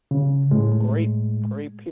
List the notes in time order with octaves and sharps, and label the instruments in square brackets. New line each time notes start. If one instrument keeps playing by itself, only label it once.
[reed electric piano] C#3
A2 G#3